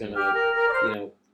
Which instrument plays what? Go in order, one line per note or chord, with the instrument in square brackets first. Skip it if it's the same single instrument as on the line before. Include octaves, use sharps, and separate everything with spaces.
[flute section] G4 [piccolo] F6
[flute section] A#4
A#4
D5
C5